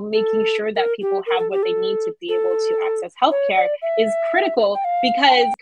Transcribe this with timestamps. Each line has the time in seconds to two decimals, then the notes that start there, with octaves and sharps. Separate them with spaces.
0.13 A4
0.75 A#4
1.02 G4
1.26 A#4
1.38 A4
1.51 G4
1.63 A4
2.29 A4
3.31 C#5
3.56 D5
3.82 E5
4.75 G5
4.84 F5
5.28 A5
5.35 G5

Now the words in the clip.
making sure that people have what they need to be able to access healthcare is critical because